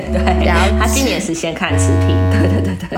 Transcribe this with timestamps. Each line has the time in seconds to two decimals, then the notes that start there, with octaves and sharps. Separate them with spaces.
0.06 D2
1.69 F#2